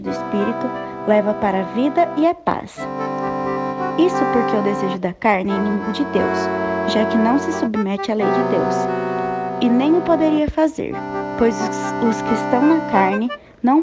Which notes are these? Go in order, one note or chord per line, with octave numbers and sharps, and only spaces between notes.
C3 G3 B3 E4 B4
C5
D5
D3 G3 C4 E5
A4
G4
G4
F#4
G4
F#2 F#3 A3 E4 A4
A4
F#4
G4
A4
G4
C3 F#3 B3 G4
F#4
C3 G3 D4 G4
G4
A4
F#4
G4
A4
A4
C5
C5
C5
D5